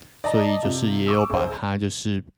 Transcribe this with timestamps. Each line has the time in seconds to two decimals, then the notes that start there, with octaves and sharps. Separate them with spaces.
0.24 D5 D#5 A5 A#5
0.63 C3 F4
1.07 C#6 D6 E6
1.30 C#2 C5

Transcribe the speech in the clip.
所以就是也有把它就是